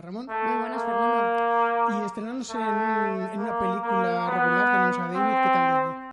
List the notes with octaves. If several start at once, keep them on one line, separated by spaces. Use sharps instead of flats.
A3
A#3
A3
A#3
A#3
B3
C4